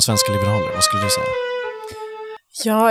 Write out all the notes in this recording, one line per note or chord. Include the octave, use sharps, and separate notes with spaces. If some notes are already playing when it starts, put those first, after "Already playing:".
C5
D#5
C5
B4
A4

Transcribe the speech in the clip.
svenska liberaler? Vad skulle du säga? Ja,